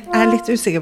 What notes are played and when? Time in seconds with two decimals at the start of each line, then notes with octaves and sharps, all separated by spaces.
0.09 F4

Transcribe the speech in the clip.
jeg er litt usikker